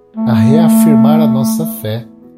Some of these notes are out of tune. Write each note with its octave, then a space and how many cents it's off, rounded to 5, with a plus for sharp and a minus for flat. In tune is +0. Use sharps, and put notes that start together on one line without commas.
A3 +20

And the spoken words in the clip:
a reafirmar a nossa fé